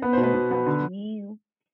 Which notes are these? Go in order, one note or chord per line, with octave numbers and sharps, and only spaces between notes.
B3 B4
B2 C5
B4
B2
B3
D3